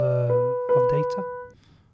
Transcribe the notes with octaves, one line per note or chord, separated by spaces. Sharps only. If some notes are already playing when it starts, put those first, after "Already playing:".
Already playing: D5
B4
B4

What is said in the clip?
uh, of data?